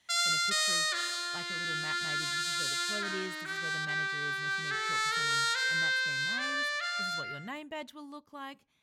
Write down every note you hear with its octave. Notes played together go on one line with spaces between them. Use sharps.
F5
D#5
F4
D#4
G4
G4
A4
A#4
C5
D5
F5